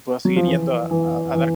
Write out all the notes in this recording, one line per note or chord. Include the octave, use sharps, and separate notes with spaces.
F#3
F3
E3
E3
E3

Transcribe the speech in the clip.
pueda seguir yendo a dar